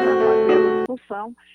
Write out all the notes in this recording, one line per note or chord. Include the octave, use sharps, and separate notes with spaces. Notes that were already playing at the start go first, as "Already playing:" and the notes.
Already playing: A3 C4 F#4
A3
F#4